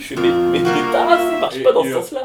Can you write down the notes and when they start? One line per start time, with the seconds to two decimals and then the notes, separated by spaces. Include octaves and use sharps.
0.17 F2 C4 F4 A#4
0.65 G3 A#3 F#4 A#4
1.10 E5